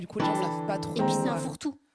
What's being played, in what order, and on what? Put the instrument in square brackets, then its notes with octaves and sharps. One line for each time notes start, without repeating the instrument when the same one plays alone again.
[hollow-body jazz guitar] D3 E3 D4 [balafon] E4 [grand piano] G5 A5 B5
[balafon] D#3 A#3 G5 [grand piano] C4 A#5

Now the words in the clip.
Du coup, les gens Oui. savent pas trop. Et puis c'est un euh, fourre-tout.